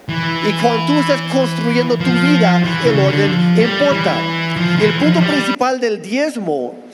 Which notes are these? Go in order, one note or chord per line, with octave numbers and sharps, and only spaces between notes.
E3
F3
E3
C#3
D3
F3
G3
E3
F3
E3
F3
F3
G3